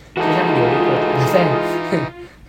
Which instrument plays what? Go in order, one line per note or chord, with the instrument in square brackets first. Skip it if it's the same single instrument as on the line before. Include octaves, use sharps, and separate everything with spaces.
[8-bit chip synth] E3 D#4 [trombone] G#3 [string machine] F4 [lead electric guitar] F#4 A4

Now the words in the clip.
就像有一个人他在。